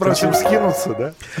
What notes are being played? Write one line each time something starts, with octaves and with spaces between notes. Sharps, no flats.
D#5
F#4
F5
C#5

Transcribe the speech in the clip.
Просим ТНЧ. скинуться, да?